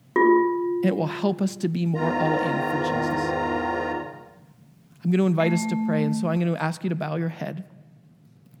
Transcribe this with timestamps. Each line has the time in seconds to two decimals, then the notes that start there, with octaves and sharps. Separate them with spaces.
0.16 F4
1.95 E2 G#2 D#3 F4 A#5
5.40 A3